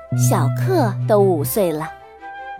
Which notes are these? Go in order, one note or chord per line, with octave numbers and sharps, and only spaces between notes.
B2